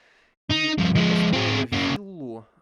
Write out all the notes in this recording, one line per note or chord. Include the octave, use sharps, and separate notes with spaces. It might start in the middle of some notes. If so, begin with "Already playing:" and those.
D#4
G2 F3
F3 G#3
C4 G#4
C#3 A#3